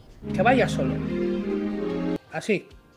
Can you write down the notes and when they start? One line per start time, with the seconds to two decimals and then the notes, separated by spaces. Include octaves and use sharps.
0.19 D#2 C#3 G#3
0.57 D#2 D#3 G#3 C4
0.94 G3 A#3 F4 C5
1.32 G#3 D#4 G4
1.70 F3 C4 D#4 G#4 C#5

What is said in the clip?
que vaya solo. Así.